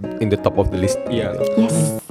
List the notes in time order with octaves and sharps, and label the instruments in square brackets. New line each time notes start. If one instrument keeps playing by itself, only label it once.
[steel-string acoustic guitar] F#3 D#4
F#3
F#2
F#3
F#3 C#4
C5
C4
C#5
G#2 D#5
C4
G#3 C#5
A2
A2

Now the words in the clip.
in the top of the list. Iya. Gitu. yes